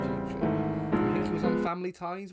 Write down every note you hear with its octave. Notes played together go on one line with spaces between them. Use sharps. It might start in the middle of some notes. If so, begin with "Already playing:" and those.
Already playing: E2 C#3 E3 G3 C4
G#1 G#2 E3 A3
A#1 G#2 F3 G#3
F3 G#3 B3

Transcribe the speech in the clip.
Future, and I think he was on Family Ties.